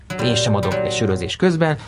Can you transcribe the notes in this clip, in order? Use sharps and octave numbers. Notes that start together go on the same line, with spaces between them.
F#3
A#2 G3
G3
A#2 F#3